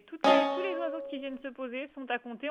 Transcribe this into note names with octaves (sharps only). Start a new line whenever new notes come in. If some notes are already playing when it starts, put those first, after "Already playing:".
C#4 D#5 A5